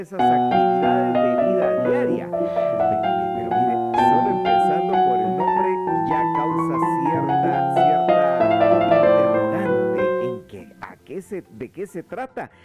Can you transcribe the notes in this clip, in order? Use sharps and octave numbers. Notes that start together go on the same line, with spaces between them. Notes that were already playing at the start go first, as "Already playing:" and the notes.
B2 F#5 G#5
F#3 F5 G5
B2 F5 G5
B2 D#5 F5
D5 E5
F#3
C#5 D#5
B2
B4 C#5
F3
D5 E5
F3
D5 E5
A2
E5 F#5
F#3 F5 G5
A#2
F#5 G#5
A#2
G#5
B2 G5 A5
F#3
F5 G5
F#3
F#3 F#5 G#5
F#3
A#5
A5
F#3 G#5 A#5
E3 G5 A5
A5 B5
E3
A5 B5
E3 C6
B5 C#6
C6
F3 A5 B5
G#5 A#5
C#3
F#5 G#5
F3
F5 G5
F3 E5 F#5
F3 D#5 F5
A2 E5
F5
D5 E5
F3 E5
F5
D5 E5
A2 C5 D5
A2 C5
F#3 B4
F#3 C5